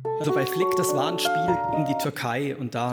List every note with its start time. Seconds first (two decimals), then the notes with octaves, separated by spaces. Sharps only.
0.05 A4
0.29 F#4
0.62 C#5
0.88 D4
1.25 F5
1.48 A#5
1.73 D#5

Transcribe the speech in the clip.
Also bei Flick, das war ein Spiel gegen die Türkei und da.